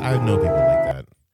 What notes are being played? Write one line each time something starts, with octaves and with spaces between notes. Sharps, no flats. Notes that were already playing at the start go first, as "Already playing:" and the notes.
Already playing: F2 C3 D#3
G#4
A#4
E5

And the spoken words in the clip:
I know people like that.